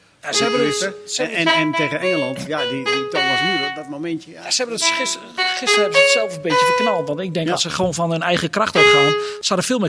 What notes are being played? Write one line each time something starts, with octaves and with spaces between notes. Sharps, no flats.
G#4
E4
E4
C#5
B4
G#4
F#4
E4
F#4
G#4
C#5
B4
G#4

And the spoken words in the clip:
Ja, ze hebben het, ze en, en, en, tegen Engeland, ja, die, die Thomas Müller, dat momentje. Ja. Ja, ze hebben het gisteren, gisteren hebben ze het zelf een beetje verknald. Want ik denk dat ze gewoon van hun eigen kracht uitgaan, zou er veel meer